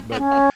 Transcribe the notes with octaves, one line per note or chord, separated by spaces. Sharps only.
C#4